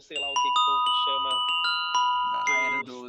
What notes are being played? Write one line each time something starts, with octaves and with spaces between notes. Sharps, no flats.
F7
B5
D#6
F#7
F#7
F7
F6
B5
C7